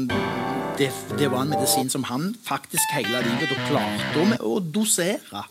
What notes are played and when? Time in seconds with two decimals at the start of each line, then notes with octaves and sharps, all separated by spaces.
0.10 G#1 E3 F#3 G3 D4 G5 C#6
1.10 G#2 F#4 A#4
1.51 A2 D#3 A4 D5 G5
2.78 A5
3.04 G4
3.21 C#2
3.40 G4
3.57 B2
3.77 G#2
3.99 C2
4.12 B2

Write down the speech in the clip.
det, det, var en medisin som han faktisk hele livet da klarte å, å dosere.